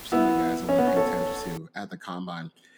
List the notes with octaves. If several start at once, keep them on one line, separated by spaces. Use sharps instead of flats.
B3 E4
C#4
B3
C#4
A4 C#5